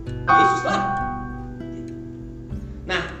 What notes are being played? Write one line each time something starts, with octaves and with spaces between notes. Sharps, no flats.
F#5 G5 C#6 D#6 F#6 G6